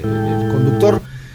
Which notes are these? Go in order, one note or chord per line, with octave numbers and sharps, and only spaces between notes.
A2 G#3 E4 A4 G5